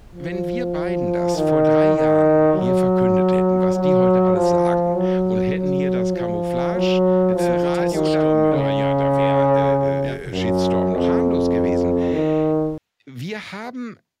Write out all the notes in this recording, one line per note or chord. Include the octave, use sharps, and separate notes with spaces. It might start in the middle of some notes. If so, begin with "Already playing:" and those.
F3
D#3
D#3
F#3
F#3
F3
F#3
F#3
F3
F#3
F3
D#3
C#3
F#2
F2
D#3